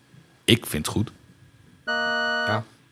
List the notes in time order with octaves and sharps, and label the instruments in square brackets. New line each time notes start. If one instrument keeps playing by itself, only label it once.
[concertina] A#3 D#5 [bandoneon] F#6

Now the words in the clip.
Ik vind het goed. Ja.